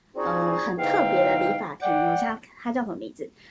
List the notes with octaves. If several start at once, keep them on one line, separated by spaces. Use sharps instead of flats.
C4 D4 D#4 F4 F#4 G#4
E2 G#2 D3 D#4 F5 G5
D5 F#5 G5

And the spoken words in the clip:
呃很特别的理发厅，我像他叫什么名字？